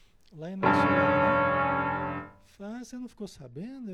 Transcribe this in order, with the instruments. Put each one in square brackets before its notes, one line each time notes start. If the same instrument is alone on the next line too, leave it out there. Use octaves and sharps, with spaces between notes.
[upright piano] F1 G2 [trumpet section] C#4